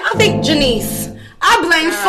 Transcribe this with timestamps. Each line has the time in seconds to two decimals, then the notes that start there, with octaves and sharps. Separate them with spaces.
0.14 G#1 A2 F3